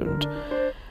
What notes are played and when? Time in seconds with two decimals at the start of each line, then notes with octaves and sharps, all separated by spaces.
0.05 D3 A#4
0.21 D4
0.35 D4
0.51 D4 C5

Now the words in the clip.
und